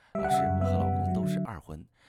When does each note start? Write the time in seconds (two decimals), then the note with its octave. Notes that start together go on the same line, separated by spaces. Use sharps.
0.15 G3 E5
0.24 F#5
0.31 C#3 E5
0.46 F#2
0.61 B3 E5
0.77 G3
0.92 C#3
1.08 F#3
1.23 D3